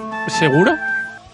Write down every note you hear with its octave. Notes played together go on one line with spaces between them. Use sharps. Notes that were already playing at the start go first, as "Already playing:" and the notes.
Already playing: A3
A5
A5
G5
G5